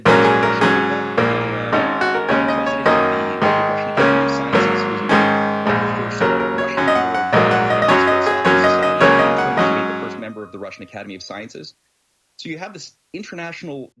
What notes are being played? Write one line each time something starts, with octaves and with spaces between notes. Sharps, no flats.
A#1 G#2 F#3 A#3 C#4 A#4
G#4
A#4
G#2 F#3 C#4 G#4
A#1 A#2 A#3
G#1 G#2 G#3 C#4 D#4
F#4
A#4
D#2 C#3 G#3 C#4 C#5
D#5
C#5
F#2 D#3 A#3 C#4 D#5
G#2 D#3 G#3
C#2 C#3 A#3 C#4
G#1 G#2 F#3 A#3
G#2 D#3 G#3 C#4
A#1 G#2 G#3
D#2 C#3 F#3 A#4
A#4
C#5
F#2 F#3 C#4
D#5
F#5
F#5
A#1 G#2 F#3 A#3 D#5
F#5
D#5
D#5
F#2 F#3 C#4 C#5
D#5
G#4
F#2 F#3 A#3 C#4 C#5
D#5
D#5
C#2 C#3 F#3 A#3 C#4 C#5
D#5
F#5
G#2 F#3 C#4 D#5